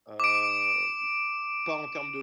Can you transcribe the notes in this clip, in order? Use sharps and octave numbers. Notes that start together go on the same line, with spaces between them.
D6 D7